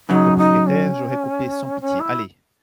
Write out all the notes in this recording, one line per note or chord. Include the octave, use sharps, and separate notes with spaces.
F#2 C#3 F#3 D#4
D#4
C#4
C#4
E4